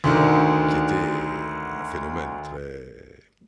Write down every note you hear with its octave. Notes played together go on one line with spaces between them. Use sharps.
D2 D3 D#3